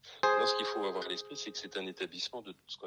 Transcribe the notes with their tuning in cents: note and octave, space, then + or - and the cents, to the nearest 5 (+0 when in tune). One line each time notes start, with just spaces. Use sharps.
G#4 +0 C5 +0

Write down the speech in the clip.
Maintenant, ce qu'il faut avoir à l'esprit, c'est que c'est un établissement de ce qu'on